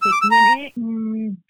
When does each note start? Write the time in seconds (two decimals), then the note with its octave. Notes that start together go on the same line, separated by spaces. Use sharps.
0.02 E6
0.12 D6
0.21 E6
0.31 A#5